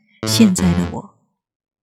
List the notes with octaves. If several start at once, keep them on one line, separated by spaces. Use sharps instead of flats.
A2
F2